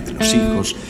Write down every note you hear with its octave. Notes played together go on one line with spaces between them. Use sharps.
A3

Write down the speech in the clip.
de los hijos,